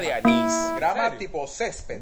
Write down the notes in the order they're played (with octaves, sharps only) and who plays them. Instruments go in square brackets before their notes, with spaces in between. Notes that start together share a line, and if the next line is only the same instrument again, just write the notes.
[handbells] A#3 D7 [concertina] E4